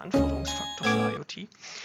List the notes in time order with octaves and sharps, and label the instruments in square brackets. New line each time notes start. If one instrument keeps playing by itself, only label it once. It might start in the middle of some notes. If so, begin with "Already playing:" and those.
[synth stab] D2 D3 C#4 [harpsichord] D#5
[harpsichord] G#5 A#5 C6
[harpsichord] A2 B3 C#4 [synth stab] D6 G#6